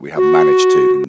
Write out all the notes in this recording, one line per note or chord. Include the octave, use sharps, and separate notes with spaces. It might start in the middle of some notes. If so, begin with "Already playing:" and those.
F#4